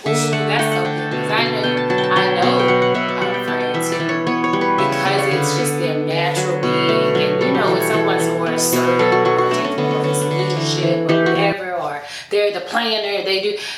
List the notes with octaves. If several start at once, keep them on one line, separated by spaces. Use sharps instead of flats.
D3 E5
A3 F#5
A3 G5
F#5
D3 G5
A5
B2 A5
A5
B2
A5
B3 G5
A5
F#3 A5
G5
A5
F#3 G5
B2
G5
F#3 F#5
F#5
B2 E5
D5
G3 F#5
G5
B3 A5
G5
E3 E5
D5
E3
C#5
B3 C#5
C#5
G3
B4
C#3 E5
C#5
C#3 D5
C#5
D3 B4
B3
B3
D3
F#3
B2
A3
F#3
G3 A4
G4
E3 A4
C#5
E3 A4
E3
B3
B2
F#3 A4
F#4
F#3 F#4
F#4
A3 D4
C#4
D3 B3
C#4
D3 C#4
D4
D3
F#4
E3
E3
E3 G4
F#4
E3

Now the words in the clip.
Ooh, that's so good because I know I know uh, friends who because it's just their natural being and you know when someone's more assertive or takes more of his leadership or whatever or they're the planner they do